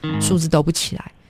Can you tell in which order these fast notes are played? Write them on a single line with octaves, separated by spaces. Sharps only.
D#3 F2 G#2